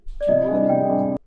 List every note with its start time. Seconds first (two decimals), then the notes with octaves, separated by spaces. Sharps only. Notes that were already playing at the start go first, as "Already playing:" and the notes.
0.21 D5
0.28 C3 D#5
0.48 G3 D4 G#4
0.69 C3 G5
0.89 G3 D4 G#4